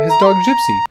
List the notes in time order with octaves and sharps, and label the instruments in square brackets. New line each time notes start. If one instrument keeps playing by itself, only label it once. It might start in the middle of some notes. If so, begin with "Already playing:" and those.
Already playing: [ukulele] A4 E5
[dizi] A#5
C6
A#5